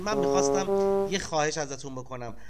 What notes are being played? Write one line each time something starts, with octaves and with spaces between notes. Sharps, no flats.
C#3
G3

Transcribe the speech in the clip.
من می‌خواستم یه خواهش ازتون بکنم.